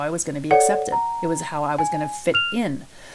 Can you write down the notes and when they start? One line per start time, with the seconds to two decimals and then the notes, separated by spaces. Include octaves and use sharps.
0.51 A4 C#5 D5 F#5
0.92 A#5
1.78 G#5
2.34 F6 F7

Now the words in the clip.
I was going to be accepted. It was how I was going to fit in.